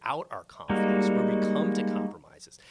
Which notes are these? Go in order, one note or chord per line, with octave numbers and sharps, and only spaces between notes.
G3 G#3 A#3 D#4 F#4